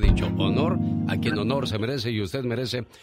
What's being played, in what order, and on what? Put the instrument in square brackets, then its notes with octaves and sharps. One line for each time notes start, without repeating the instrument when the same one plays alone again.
[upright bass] A#2
[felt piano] F2 [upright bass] G#2
[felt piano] D#3 A#3